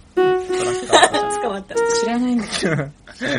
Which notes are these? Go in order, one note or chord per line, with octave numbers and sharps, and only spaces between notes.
F#4
F#4
G#4
A#4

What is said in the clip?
えストラッカー。捕まった。知らないんだけど。